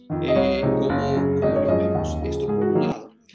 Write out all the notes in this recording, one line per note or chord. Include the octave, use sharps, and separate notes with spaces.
F2 D#3
D#5
C2 C#5
C3 F3 G#3 D#4
F#1
F#2 C#3
G#1 D#5
C#5
F#2 F3 G#3 D#5
D#2
C#3 F3
G#2 G#4
F#4
D#3 F#3 A#3